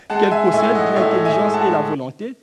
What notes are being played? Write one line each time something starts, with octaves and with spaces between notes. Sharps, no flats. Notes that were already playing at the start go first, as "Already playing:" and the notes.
G#3 F#5 A5
E5 G#5
A2 E5 G#5
D#5 F#5
A2 C#5 E5
E5 G#5
G#3
F#5 A5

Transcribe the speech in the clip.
qu'elle possède l'intelligence et la volonté.